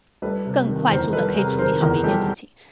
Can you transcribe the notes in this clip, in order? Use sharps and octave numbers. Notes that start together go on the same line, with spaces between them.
G3 A4 B4
C3
D#3
E2 A#4 C5
G3 A4 B4
C3 G#4 A#4
D#3 A#4 C5
E2 G#4 A#4
G3 G4 A4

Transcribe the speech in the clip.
更快速的可以处理好每一件事情，